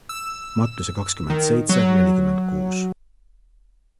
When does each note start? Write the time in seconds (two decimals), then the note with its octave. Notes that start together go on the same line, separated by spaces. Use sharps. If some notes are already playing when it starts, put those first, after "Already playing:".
0.09 E6
1.30 D#3
1.69 F#3